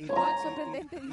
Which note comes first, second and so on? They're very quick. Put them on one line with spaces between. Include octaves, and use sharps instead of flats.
C#5 C6 A#5